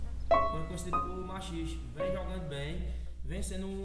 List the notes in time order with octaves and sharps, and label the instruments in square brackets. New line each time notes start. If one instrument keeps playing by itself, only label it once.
[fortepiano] E5 C#6
D#6
C#5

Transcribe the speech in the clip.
conhecido por Machiste. Vem jogando bem, vem sendo